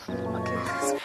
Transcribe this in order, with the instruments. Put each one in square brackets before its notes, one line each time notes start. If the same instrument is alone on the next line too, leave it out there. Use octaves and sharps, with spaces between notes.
[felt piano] F#2 A#2 B4
[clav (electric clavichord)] A3
[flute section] D#5 C#6
[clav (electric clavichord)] F2
[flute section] C#4 F5 C#6 [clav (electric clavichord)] F4
[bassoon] C#3 [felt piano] D4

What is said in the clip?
Okay.